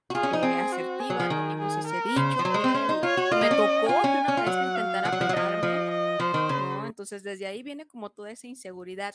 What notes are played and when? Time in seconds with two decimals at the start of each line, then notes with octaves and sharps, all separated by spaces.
0.10 F#4
0.14 F4 G#4
0.23 C#4
0.33 D#4
0.43 C4 G#4
0.72 F#4
1.01 G#4
1.10 F#3
1.20 F3
1.30 D#3
1.59 G#4
1.87 A#4
2.16 C#3 C5
2.39 F3
2.45 F#3
2.54 G#3
2.64 C4
2.75 C#4
2.89 D#4
3.03 F4 C#5
3.17 F#4
3.31 F4 D#5
3.41 A#3
3.51 C#4
3.89 F4 G#5
4.04 C#4
4.28 C#4
4.37 F4
4.47 F#3 F#5
4.76 F5
5.05 F3 F#5
5.12 F#3
5.21 F3
5.29 F#3
5.33 F3 D#5
5.63 F3
5.91 D#5
6.20 F3 C5
6.34 D#3
6.49 C#3